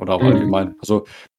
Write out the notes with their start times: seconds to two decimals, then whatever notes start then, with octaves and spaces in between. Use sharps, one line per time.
0.21 C4
0.27 C#4
0.32 D#4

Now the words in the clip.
Oder auch mhm. allgemein. Also